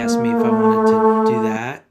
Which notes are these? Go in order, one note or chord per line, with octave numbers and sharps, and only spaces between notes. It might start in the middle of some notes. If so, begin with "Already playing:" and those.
Already playing: A#3
A3